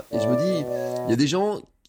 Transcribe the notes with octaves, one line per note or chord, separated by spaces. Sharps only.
A2 D5
B2
D5
C#5
D#5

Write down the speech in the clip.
Et je me dis, il y a des gens,